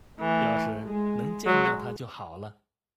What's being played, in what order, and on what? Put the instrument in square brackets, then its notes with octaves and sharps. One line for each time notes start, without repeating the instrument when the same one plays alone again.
[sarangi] E3 [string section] A3
[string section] G#3
[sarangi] F#3 [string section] G#3